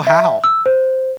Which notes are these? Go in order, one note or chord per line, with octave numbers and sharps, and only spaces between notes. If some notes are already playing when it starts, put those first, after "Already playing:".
E5
E6
C5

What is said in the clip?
how.